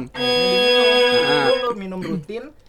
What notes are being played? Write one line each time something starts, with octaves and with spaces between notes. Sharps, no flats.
B3 G#6